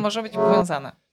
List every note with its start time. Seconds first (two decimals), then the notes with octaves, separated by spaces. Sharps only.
0.33 C#3 F#3 A3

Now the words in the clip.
może być powiązane.